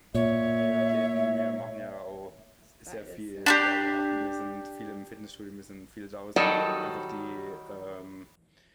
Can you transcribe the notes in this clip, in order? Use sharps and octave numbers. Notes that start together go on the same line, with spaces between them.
A#2 C#5 E5
D4 F#4 G4
D#3 F#3 G3 A4